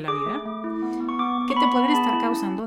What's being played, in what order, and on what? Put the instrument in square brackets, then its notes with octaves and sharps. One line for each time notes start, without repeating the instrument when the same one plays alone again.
[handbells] G#4 D6
A3
A3
E4
B3
B3
C#6
B3 D6
B3
C#6
B3 B5
B3
B5
G#4 A5
E4
C#4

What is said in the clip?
la vida que te pueden estar causando